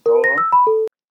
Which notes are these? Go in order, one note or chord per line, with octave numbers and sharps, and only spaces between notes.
A#4
A#6
E6
B5
A4